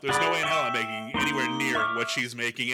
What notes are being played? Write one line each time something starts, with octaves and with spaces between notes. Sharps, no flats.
F#4 G#4 D5 B5 D6
E5 G5 C#6
A#3 D#4 C6 G6
E5 C#6 D6 F6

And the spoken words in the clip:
There's no way in hell I'm making anywhere near what she's making.